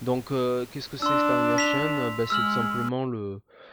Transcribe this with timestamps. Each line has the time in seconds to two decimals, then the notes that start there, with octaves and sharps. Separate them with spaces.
1.02 D4 C6 E6
1.58 B6 F7
2.30 G#3 E6 F6 F#7